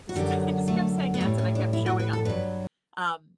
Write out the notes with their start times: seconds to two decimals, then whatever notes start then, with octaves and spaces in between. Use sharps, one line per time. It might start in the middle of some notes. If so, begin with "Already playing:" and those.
0.09 F#4
0.15 F#2 D3 F#3 G4
0.68 A3
1.14 B3
1.20 A2 G3 A3
1.38 C#4
1.55 D4
1.73 E4
1.86 F#4
1.99 B4
2.13 A4
2.25 G2 F#3 B4